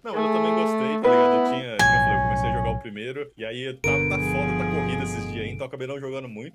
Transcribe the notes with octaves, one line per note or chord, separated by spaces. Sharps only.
A3 G#4
B3 E4 B4
B1 A2 F3 C#4 G#5
G1 B2 D3 B3 A#4 D7
F3 G#4